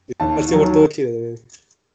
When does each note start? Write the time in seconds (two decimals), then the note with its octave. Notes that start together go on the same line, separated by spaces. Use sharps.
0.20 D#2 A5
0.49 D#3 F#3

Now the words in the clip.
por todo Chile.